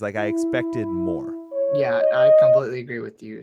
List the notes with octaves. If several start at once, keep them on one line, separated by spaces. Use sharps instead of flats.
E4
C#5
D#5